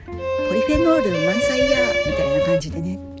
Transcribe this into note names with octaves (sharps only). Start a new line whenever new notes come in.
C5
D5
C#5